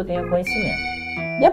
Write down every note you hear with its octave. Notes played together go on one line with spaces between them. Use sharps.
A#2 F3 G#4
E2 F#5 C#7 D7
E3